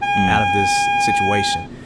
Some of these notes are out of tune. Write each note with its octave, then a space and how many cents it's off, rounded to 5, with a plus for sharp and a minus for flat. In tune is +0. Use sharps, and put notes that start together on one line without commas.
G#5 -40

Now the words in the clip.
Mm. out of this situation?